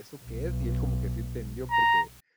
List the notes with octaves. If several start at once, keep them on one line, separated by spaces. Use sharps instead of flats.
B1
A#5